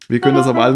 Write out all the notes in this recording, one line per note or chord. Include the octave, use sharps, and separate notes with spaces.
F#4
F4
E4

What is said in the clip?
Wir können das aber alle